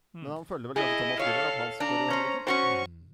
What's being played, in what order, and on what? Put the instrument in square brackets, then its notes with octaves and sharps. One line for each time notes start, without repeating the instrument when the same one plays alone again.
[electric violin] E4 D#5 [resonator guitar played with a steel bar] G#4
[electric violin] A4 F5 [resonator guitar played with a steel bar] C#5
[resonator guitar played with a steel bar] D4 [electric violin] A#5
[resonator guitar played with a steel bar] C#4 C5
[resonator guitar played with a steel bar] C#4 F#4 C5 [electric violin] C#6